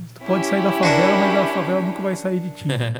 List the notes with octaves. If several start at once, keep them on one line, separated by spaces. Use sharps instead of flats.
C#4 E4 G4
D4 F#4 A#4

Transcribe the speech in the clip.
Tu pode sair da favela, mas a favela nunca vai sair de ti.